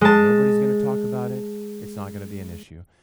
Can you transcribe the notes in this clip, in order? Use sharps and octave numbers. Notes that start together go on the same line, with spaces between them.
G#3 A5